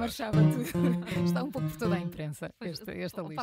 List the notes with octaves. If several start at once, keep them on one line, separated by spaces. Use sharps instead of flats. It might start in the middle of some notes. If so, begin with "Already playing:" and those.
D#3 F#3
F3
F#3
F3
D#3
F3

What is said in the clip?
marchava tudo. Está um pouco por toda a imprensa, esta, esta Oh, lista.